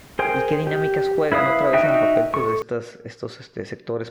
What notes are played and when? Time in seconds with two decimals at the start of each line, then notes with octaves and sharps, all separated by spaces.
0.19 G#4 A#4 C5 G5
0.67 G4
1.32 E4 B4 F5 D#6
1.73 D#4 F#4 E5 G5 F#6
2.34 A4 C#6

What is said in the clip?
y qué dinámicas juegan otra vez en el papel pues, de estas, estos este, sectores